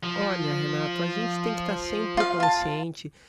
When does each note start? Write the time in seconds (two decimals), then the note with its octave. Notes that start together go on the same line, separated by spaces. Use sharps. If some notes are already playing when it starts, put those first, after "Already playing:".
0.03 F3
2.17 F4 F5
2.40 F4 A5